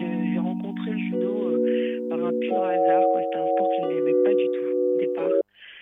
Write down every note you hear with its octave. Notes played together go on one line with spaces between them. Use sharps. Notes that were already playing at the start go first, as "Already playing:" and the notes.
Already playing: F#3 A#3 D4
A#3 D4 F#4 B4
E4 A#4 C#5 F#5
D4 F#4 B4
E4 G4 A#4 C#5